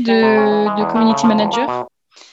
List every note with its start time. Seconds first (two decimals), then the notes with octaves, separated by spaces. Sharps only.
0.08 G3
0.22 C3
0.37 C#4
0.52 E3
0.66 G#3
0.80 E2
0.95 A3
1.10 C#3
1.24 F3
1.39 E2
1.53 A#3
1.68 B2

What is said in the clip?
de, community manager.